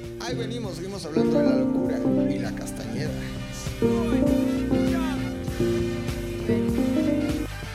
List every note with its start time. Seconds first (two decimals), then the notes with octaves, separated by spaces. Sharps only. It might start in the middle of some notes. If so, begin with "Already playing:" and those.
Already playing: A#2
0.28 C3 F3
1.16 D3 F3 A#3
1.35 D4
1.46 C4
1.75 C4
2.05 C3 G3 C4
2.17 D4
2.28 C4
2.94 C3 G3
3.82 A#2 G3 A#3
4.12 C4
4.22 D4
4.30 C4
4.42 D4
4.71 A#2 G3 C4
5.60 A#2 F3
6.48 A#2 G3 A#3
6.78 C4
6.96 D#4
7.07 D4